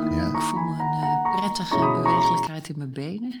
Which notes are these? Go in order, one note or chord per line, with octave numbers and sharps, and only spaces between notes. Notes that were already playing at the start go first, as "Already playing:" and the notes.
Already playing: D#3 A#3 E4 B5 D#6
A#5 C#6
G#5 B5
F#5 A#5
F#5 A#5
A#5 C#6
B2 G#3 C#4 E4 A#5 C#6
B5 D#6
A#5 C#6
A#5 C#6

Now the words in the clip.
Ja. Ik voel een prettige bewegelijkheid in mijn benen.